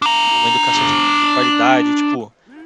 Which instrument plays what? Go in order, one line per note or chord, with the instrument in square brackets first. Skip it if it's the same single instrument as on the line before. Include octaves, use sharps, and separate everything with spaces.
[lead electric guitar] D4 A#5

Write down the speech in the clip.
a uma educação de, de qualidade, tipo.